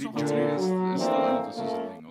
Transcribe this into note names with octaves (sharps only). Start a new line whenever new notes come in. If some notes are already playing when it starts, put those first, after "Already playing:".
A#2 D3
F#3
E3 A3 A#3 C4 D4
A3 A#3 C#4 F4